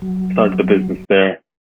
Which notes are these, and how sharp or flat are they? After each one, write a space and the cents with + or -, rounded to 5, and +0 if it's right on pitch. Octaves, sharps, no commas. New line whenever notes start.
F#3 +10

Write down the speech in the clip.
started the business there